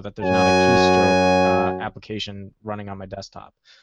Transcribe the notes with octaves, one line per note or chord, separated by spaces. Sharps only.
F#2 F#4 C#5 G#5